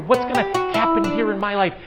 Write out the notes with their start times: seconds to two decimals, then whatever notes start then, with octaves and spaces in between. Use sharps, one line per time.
0.14 B3
0.35 G4
0.54 F#4
0.74 E4
1.04 D4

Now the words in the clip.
What's going to happen here in my life?